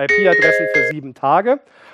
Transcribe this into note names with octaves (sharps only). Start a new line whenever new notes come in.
G#4 A#6 C#7
A#6
C5 D#5 G#6 C7
A#4 G#6 C7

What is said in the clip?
IP-Adressen für sieben Tage.